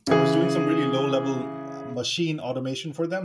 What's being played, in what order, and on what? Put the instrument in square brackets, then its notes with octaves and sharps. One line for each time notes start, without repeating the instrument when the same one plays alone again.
[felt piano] C#3 E3 G#4